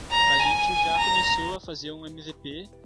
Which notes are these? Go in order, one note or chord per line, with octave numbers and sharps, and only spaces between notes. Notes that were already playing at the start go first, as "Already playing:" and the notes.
A#5
G#5
A#5